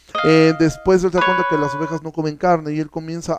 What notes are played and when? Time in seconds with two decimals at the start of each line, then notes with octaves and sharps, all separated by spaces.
0.15 D#5 F5
1.18 B4 C#5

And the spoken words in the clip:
eh, después él se da cuenta que las ovejas no comen carne y él comienza